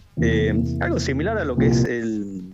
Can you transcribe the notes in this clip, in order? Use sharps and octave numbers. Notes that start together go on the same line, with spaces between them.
E2 C3 E3 A#3
C2 A#2 F3 A#3 F4